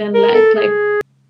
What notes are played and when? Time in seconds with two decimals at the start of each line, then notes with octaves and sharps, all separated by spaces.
0.14 A#4
0.34 A4
0.56 G#4